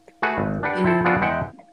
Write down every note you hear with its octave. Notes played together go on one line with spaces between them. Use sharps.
A3 F#4 G#4 B4
G#1
D4 G4 B4 F#5
C4 E4 A4 C5
B3 C4 D4 F4 F#4 G#4
E2 G#3 E5 F#5 G5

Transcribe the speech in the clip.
Мм